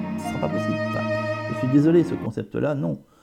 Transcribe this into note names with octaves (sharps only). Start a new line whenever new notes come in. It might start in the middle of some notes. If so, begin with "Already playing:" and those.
Already playing: F#2 D#3 A3 D#4
F5
A2 A3 D#4 D#5
F2 D#3 A#3 C#4 F4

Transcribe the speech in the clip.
sera pas possible. Enfin, je suis désolé, ce concept-là, non.